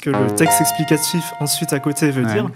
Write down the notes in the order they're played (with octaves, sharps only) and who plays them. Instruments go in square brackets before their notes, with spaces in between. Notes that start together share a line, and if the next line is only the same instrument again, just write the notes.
[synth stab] G#2
[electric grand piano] F5 A#5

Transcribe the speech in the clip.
que le texte explicatif ensuite à côté veut dire.